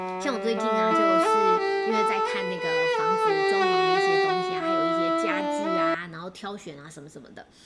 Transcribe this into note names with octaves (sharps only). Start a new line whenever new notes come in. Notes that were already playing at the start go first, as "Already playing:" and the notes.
Already playing: F#3
G3
A3
E4
A4
G4
A4
B4
B4
A4
G4
F#4
G4
F#4
E4
D4
E4